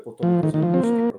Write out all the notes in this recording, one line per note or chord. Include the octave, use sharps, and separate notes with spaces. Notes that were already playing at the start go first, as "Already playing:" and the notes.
F3
D#3
D#3
F3
C4
A#3